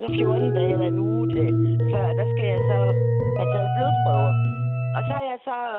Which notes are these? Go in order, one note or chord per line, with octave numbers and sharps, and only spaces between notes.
B2 E4
G#4
F#4
G#4
F#4
B2 E4
A#2 E4
E4
A#4
A#2
A#2 B4
A#4
B2 B4
D#5
F#5
A#2
E5
B2